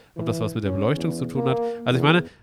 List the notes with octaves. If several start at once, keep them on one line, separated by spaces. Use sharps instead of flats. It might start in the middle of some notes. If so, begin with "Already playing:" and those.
E3
C#4
E2
A#3
E2